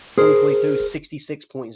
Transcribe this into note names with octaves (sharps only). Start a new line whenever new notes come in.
G#4 A#4 C5